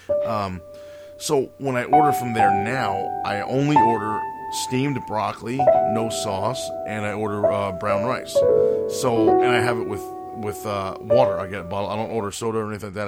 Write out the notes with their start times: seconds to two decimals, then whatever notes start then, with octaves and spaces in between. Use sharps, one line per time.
0.09 D5
1.93 F#5
2.39 G5
3.76 A5
5.59 F#5
5.67 E5
5.75 F#5
7.43 E5
7.89 D5
8.35 C#5
8.42 B4
8.49 A4
8.57 B4
9.16 E4
9.27 F#4
11.10 D5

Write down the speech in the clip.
Um, so when I order from there now, I only order steamed broccoli, no sauce, and I order uh, brown rice. So, and I have it with with uh, water. I get a bottle. I don't order soda or anything like that.